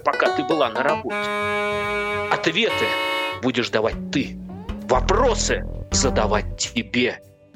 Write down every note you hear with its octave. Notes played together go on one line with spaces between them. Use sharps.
B4
F#4
C#5
A#3
A3
G#3
D#4 F#4 A4 C#5
F#3
G#3
E1
D#1 F2 G3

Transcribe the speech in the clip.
пока ты была на работе? Ответы будешь давать ты. Вопросы задавать тебе.